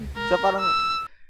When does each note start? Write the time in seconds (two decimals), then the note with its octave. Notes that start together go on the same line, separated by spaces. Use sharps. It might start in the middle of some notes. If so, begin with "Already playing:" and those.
0.17 A#4
0.60 E6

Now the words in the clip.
So, parang,